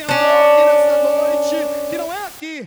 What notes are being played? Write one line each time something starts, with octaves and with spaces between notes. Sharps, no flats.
C#4 D4